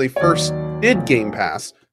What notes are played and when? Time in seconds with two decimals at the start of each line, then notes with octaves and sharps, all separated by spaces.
0.16 C#5
0.20 D#2 D#3 F#3 D5
0.93 B1 A2 F3